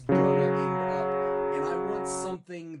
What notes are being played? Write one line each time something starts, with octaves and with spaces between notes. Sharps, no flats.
C#3 F#3